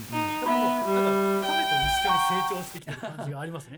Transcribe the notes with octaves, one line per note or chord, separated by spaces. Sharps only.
D#4
B3 E5 B5
G3
G5
F#5 A#5 C#6